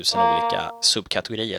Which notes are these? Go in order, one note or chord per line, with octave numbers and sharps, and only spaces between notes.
A#3